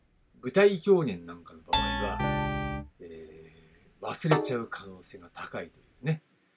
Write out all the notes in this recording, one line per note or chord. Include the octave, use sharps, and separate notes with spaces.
A#1 G#3 C#4 A5
C#2 D4 G4
D#4 F#4 G#4 A4 D5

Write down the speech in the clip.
う舞台表現なんかの場合は、えー、忘れちゃう可能性が高いというね